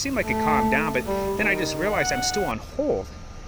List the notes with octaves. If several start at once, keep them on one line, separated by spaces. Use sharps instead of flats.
A3
G3
D#3
F#5